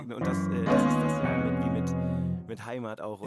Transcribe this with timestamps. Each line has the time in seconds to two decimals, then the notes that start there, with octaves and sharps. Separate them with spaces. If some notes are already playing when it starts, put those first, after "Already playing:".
0.21 F#2 E3
0.66 D#2 G#3 B3 C#4 F4
1.22 F2 C3 F#5